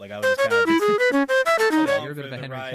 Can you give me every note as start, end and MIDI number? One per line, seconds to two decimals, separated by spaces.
0.23 0.33 72
0.38 0.46 73
0.50 0.66 70
0.66 0.80 64
0.81 0.99 68
0.99 1.12 71
1.13 1.23 61
1.29 1.41 72
1.46 1.56 76
1.59 1.71 69
1.71 1.84 63
1.87 1.96 73